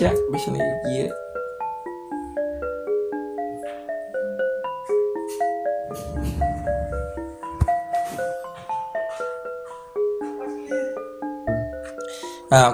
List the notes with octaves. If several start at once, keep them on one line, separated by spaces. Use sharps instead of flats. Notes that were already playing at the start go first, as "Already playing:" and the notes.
Already playing: C5
G#4
G#5
E5
D5
B4
B4
A5
F4
D4
D5
B4
G#4
D4
F5
D5
E5
C5
C5
B5
G#4
E4
F5
D5
A4
D4
F5
D5
B4
E4
B5
F5
F5
C5
C6
A5
E5
B4
B4
B5
G#4
D4
D4
C5
A4
D4
E5
C5
B4
F4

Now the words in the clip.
ya. Bisa nih kia. Nah,